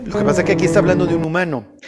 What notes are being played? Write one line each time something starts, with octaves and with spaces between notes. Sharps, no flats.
G#3
G#1 F#3
D3 E3
G#1 E3
G#1 D3
G#1
E3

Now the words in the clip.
Lo que pasa es que aquí está hablando de un humano.